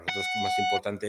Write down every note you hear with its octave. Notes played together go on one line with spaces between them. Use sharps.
F#5